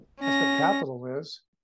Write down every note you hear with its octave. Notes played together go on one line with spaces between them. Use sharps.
C#4 A#6